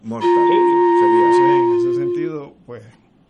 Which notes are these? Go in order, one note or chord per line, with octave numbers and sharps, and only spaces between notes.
F4 A#5